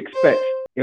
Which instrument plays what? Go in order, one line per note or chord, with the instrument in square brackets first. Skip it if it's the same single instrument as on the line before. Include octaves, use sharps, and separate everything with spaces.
[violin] C5